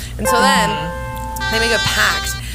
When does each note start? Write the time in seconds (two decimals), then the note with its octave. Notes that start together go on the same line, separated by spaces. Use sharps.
0.25 C5 A5 C6
1.41 G4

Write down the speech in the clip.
And so then mm-hmm. they make a pact